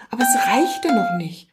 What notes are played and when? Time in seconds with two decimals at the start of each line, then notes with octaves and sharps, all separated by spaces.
0.21 G5
0.89 F5